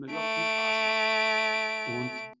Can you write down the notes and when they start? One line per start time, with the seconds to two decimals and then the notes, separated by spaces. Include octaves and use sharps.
0.12 A3 D7